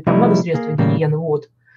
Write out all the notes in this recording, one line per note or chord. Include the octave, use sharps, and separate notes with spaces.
C3 F3 G3 A3 D#4 E4
A#3 G#4
A2 C#3 G3 A#3